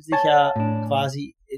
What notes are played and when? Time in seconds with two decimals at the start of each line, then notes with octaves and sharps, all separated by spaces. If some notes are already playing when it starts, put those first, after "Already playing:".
0.12 C#5 G#5 A5
0.56 A2 D4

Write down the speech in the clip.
sich ja quasi